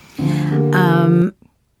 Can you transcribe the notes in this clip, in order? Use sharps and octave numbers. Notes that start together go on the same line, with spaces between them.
D2 D3 F3
D3 A#3 G4